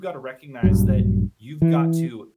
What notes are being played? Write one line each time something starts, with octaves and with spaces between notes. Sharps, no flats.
A#1 G2 F#3
E3